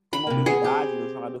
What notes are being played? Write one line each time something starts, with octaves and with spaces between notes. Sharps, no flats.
B5
C3 A#3
B3 G#4
C4 G4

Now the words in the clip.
tem mobilidade, ele é um jogador